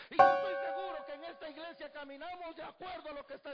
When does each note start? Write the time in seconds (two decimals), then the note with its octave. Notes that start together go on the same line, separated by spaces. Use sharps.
0.19 C#5 F#5 G5